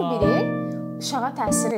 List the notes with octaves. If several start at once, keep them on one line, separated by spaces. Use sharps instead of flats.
C3 F3 A#3 D#4 D5
F3 A#3 D4 D5